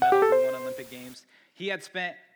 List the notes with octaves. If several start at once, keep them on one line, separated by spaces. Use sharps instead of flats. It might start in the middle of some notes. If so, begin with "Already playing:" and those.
F#5
G4
A4
C5